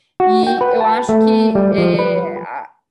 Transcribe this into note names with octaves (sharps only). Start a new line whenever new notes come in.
F#4
G5
B4
A5
A3
G3
F3
B4